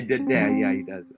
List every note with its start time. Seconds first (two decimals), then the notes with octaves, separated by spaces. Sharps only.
0.19 C#4
0.27 C4
0.34 F3
0.42 C#4
0.49 C4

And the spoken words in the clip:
did. Yeah, yeah, he does.